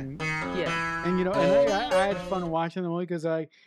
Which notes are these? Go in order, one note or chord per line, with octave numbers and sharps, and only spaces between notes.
D#3
F2
E3
C#3
D4
C#5
F3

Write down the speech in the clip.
Um, Yeah. and you know, and I, I I had fun watching the movie because I